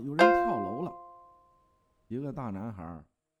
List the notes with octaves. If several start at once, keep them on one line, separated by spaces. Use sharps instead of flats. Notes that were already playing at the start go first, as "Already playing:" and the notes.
F4 C5